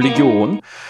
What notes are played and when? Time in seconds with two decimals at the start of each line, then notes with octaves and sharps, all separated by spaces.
0.02 B3
0.08 A#3
0.15 D#4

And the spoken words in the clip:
легион,